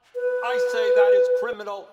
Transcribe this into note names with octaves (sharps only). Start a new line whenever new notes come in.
B4